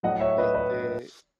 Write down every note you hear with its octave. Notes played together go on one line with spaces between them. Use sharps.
A2 F#3 A3 D#5 F#5
C#5 E5
B4 D#5
B4 D#5